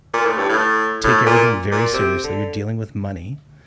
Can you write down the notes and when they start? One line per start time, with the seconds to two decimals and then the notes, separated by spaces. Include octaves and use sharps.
0.14 A#2
0.25 A2
0.38 G2
0.49 A2
1.04 A2
1.26 A#2
1.71 A#2
1.93 C3
2.24 D3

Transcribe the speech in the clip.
take everything very seriously. You're dealing with money.